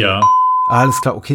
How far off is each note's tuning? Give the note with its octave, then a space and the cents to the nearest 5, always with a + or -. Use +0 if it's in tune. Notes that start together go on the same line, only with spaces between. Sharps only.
B5 +45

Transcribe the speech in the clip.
Ja. Ah, alles klar, okay.